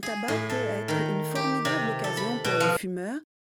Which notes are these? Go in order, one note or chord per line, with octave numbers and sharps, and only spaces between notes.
G#4
A2
A4
D#3
G4
C3
A4
B5
B2
F3